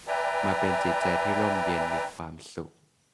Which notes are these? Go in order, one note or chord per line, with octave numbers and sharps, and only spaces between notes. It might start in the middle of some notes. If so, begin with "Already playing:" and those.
B4 D5 E5 G5 G#5 A#5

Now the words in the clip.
มาเป็นจิตใจที่ร่มเย็นมีความสุข